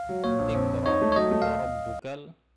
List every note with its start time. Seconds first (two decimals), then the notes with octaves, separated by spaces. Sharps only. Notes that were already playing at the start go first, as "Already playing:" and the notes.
Already playing: F5
0.09 F#3
0.24 A#2 C#5
0.39 A#1
0.55 F2
0.69 F2
0.86 D#4 C#5
1.01 A3
1.12 C#5
1.16 F#3 D#5
1.31 A3
1.42 F5